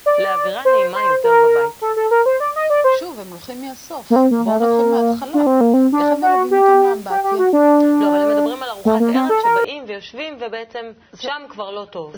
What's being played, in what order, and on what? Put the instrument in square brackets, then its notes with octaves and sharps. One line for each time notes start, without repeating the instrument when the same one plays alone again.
[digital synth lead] D5
C5
C5
A#4
A4
A4
A#4
C5
D5
D#5
D5
C5
A#3
C4
A#3
A3
A#3
D4
C4
A#3
C4
D4
F#4
G4
G4
G4
F#4
D4
A3
A#3
C4
A4
A#4